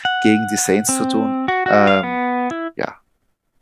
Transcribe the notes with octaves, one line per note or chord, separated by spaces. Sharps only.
F#5
C4
F#4
F#4
F5
B3
E4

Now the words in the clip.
gegen die Saints zu tun. Ähm, ja,